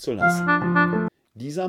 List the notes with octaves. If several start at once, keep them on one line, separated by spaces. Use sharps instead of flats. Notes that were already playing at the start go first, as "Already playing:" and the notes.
F3 F5
D4
F3
D4
A3